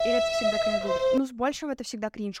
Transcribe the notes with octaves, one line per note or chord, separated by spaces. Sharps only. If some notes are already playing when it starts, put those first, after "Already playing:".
Already playing: E5
C5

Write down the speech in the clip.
Или это всегда кринжульки? Ну, с большего это всегда кринж.